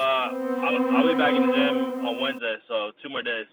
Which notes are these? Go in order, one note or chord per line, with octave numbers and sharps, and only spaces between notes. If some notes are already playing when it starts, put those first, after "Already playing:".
B3 C4